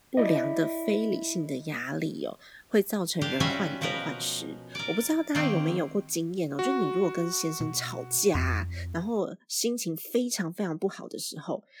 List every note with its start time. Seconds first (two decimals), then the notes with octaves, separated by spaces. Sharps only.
0.17 E4 D5 D#5
3.21 D4 G4 C5 F5
3.40 G3 C#4 F4 F#4 E5 G#5
3.81 B2 F3 F#4 A#4 B4
4.75 A#4 D5
5.35 D#3 A#3 C4
6.59 F#4
7.60 B2
8.35 F2